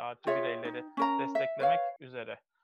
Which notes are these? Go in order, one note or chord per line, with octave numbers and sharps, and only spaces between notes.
F4 G#4 C#5 E5
D#4
C#4 A#4 A#5
E5
B4 C#5 F5